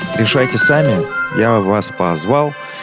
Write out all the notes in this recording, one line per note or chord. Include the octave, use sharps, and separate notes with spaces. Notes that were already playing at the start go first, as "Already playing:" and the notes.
E5
F#4
F#6
C#5
G#4
F6
B4
C#6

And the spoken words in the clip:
решайте сами. Я вас позвал.